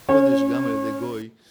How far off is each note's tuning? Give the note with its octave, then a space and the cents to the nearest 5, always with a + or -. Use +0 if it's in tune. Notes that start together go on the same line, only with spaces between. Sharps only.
C#4 +0 C#5 -35